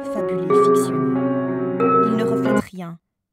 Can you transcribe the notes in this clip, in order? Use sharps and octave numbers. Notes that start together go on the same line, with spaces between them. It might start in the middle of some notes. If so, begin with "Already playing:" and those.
Already playing: C#4
F#3
C3 G#4
C3
C#4
F#3
C3 A#4
C3
G#3 C5